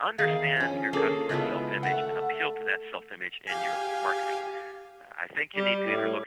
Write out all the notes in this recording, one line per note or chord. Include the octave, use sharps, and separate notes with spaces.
E2 D#3 G#4 F5
F3 C#4
A#3 C#4 F4 G#4 A4
C#3 G#3 A3 B3 E4 F4
A3 F#5
G4 F5 G#5
G3
A2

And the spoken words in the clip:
understand your customer's self-image and appeal to that self-image in your marketing. I think you need to either look